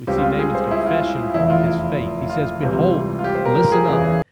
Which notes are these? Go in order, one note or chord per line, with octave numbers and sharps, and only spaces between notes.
C#2 C#3 G3 C4 G4
F4
G#4
C5
E4
F4
F1 E2 C#3 E3 E4
F4
E4
F4
C#2 C3 E3 G3
F4
G4
C5
A#4
A#4
G#4
E2 C#3 E3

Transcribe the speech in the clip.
We see Naaman's confession of his faith. He says, Behold, listen up.